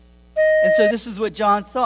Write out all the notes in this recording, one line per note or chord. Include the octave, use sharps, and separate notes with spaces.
D#5